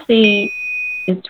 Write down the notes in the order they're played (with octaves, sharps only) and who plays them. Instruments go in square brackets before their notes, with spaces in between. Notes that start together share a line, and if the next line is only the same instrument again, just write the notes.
[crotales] D#7